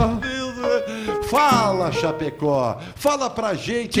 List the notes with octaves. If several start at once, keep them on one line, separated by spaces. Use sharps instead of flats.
G#6
C#5
G#4
C#7
C2
A#4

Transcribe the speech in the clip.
meu Deus. Fala, Chapecó, fala pra gente.